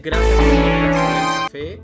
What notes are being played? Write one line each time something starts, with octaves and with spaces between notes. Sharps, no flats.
A1 A4
E3 C#4 D4
G5 C6 D#6